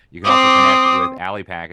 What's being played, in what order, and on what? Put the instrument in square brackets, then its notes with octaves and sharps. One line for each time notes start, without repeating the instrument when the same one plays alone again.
[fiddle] C4 [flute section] D6 D#6